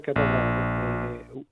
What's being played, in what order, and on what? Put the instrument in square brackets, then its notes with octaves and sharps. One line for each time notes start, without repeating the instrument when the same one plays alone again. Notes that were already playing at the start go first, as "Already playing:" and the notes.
[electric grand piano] A#1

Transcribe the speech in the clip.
cada lado. É, o,